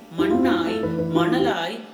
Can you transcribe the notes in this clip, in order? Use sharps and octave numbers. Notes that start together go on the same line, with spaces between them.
E4 G4
F4
C4
F4
E4
A3 A4
E3 B4
E3 B4
E4 F4
E4
G4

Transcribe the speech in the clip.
மண்ணாய் மணலாய்